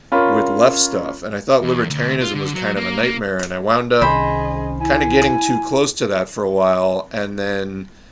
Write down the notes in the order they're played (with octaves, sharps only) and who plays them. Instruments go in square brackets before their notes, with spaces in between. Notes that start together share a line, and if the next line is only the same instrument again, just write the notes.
[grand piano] C#4 F4 A#4 B5
[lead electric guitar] E2
D2
F4
D3
F#3
A#3
A#3
[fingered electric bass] C2 C3 D#3 [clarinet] C#4 [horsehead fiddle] G#4 D#5 [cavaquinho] C5 B5
[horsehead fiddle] E4 [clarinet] G#5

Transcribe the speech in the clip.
with left stuff and i thought libertarianism was kind of a nightmare and i wound up kind of getting too close to that for a while and then